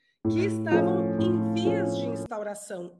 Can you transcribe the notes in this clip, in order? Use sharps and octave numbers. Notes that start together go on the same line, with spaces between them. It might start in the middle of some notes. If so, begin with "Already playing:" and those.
A2
F3 A3 C#4
A2
F3 A3 C#4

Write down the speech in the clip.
que estavam em vias de instauração.